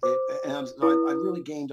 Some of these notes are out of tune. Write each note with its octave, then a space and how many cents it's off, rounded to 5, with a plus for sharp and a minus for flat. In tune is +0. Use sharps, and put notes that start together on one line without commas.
C5 +0 D6 +0
E4 +0 B4 -35 D#6 -30